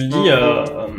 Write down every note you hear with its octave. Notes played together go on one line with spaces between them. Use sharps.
D3
D3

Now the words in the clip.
le dis, euh, euh,